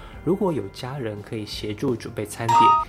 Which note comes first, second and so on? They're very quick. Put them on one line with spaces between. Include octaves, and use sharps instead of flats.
A#5 E5 D#6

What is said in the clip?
如果有家人可以协助准备餐点，